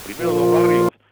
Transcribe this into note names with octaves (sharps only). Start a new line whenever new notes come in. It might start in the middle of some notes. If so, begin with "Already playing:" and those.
A#2 F3 A#3 F4